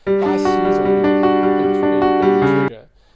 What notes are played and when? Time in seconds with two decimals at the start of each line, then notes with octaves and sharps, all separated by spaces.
0.07 G3
0.26 D4
0.45 F#4
0.65 G3
0.85 G3
1.04 D4
1.23 F#4
1.43 G3
1.64 G3
1.83 D4
2.02 F#4
2.22 G3
2.42 C#3